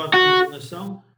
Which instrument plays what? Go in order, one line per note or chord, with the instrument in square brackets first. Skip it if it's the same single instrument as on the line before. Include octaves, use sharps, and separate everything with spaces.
[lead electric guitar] F#4